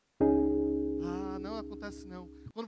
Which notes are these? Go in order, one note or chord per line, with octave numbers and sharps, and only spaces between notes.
C#2 C#4 D#4 G#4